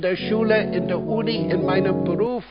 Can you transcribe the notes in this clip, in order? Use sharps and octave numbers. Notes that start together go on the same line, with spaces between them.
F#2 C#3 F#3 A3 B3
C#3 C#4
D#3 D#4
F#2 D#3 E3 G#3 E4
C#3 C#4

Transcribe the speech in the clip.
der Schule, in der Uni, in meinem Beruf,